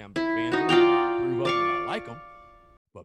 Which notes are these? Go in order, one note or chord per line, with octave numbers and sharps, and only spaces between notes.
E4
D#4 F#4
F4 D5 G5 A#5
D5 F5 C#6